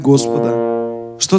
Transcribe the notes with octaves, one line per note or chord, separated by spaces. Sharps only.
A#2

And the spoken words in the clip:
Господа, что